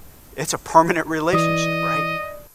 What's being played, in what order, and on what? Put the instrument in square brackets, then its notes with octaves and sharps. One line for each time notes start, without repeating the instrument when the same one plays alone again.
[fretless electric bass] E3 [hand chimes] D5 D#6 [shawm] D#5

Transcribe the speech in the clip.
it's a permanent relationship, right?